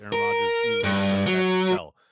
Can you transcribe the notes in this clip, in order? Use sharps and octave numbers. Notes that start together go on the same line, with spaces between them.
A#4
G2
F#3